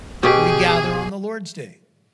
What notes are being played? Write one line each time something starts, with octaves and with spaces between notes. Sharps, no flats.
B2 G4 G#4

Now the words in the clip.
we gather on the Lord's Day